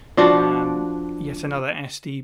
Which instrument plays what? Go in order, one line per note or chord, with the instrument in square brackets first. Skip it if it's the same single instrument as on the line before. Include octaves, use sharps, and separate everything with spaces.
[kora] F3 D4 F4 F#4